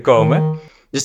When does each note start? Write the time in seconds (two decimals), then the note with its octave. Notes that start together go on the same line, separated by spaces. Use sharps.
0.17 D#3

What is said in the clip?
komen. Dus